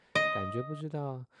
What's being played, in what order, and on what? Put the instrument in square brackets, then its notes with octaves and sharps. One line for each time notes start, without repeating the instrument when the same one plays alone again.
[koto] D#5